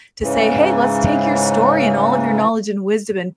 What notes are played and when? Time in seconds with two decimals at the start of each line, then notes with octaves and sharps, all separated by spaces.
0.21 G#2 C#3 E3